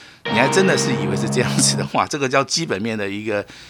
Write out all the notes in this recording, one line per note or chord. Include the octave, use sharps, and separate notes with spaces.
C#2 A#4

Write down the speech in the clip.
你还真的是以为是这样子的话，这个叫基本面的一个